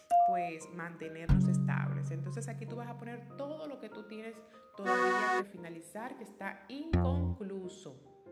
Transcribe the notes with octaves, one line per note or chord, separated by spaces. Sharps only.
F5
C#3 F#3
B3 F#4
F2